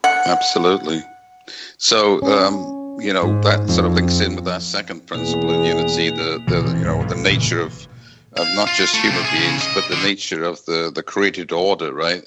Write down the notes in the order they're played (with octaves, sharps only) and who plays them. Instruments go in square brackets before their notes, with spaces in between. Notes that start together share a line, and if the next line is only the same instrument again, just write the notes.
[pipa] F#5
[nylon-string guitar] C#4
G#2
F2
[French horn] E2 [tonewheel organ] B2 A#3 [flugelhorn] G#4
[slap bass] C#2 B2 E3
B2 E3 C4
C#2 G#2
B1
F#1 A#2 C#3 E3
[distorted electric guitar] F5
F4
A3
C3
G#4
C#3
D#5
D3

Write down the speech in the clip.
Absolutely. So, um, you know, that sort of links in with our second principle in unity, the, the you know, the nature of, of not just human beings, but the nature of the, the created order, right?